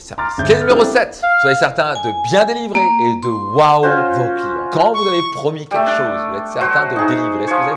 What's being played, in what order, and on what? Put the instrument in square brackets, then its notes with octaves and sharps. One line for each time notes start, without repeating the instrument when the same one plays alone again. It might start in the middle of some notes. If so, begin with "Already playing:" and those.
[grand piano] A#5 C6 D6 F6 A6
G1 D3 G#4 E5 G6
F6 A6
A#3 C4 D4 E4 G4 A4
[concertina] F5
[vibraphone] G#5
A#3
C6
[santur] C#4 F4 F#4 C5
[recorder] C#6
[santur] G3 A3
D4
F#3 F#4 C5
D#4 G#4
F3 C#5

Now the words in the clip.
service. Clé numéro 7. Soyez certain de bien délivrer et de wow vos clients. Quand vous avez promis quelque chose, vous êtes certain de délivrer ce que vous avez